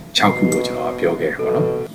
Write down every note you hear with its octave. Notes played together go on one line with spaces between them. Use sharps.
B2 C7
B2 A4